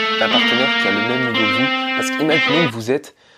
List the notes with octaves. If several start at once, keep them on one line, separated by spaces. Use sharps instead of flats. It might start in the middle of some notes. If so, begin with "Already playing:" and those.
Already playing: A3
B3
A#3
C4
C4
B3